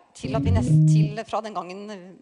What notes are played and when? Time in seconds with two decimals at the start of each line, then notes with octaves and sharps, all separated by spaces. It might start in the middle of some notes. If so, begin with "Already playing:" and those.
0.25 C3
0.35 C#3
0.46 F#2
0.57 B2
0.67 D#3